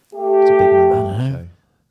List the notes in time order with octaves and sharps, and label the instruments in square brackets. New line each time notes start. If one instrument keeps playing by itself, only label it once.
[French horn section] A3 G4